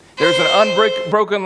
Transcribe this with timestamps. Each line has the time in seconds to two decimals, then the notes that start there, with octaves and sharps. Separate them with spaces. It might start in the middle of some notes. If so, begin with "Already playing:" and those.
0.19 C5